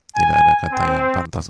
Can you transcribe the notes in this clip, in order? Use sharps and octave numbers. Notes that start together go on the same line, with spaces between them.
G#5
C4